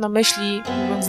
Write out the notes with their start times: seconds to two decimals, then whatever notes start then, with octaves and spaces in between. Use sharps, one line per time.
0.22 F4 F5 G#5
0.65 F#2 G3 B3 C4 G#4 E5